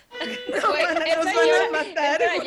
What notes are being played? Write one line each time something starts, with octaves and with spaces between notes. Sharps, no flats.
B4
A#4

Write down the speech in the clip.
No, Güey, nos van llora- a matar, esa güey.